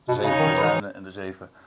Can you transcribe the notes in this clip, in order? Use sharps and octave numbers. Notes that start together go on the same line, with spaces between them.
B2
C#3 C#4 D#4
D#3
E3